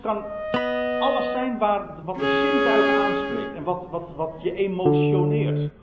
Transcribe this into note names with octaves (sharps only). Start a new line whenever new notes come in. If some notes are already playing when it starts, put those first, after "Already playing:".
D#5
B3 B5
C#4 G#4
D3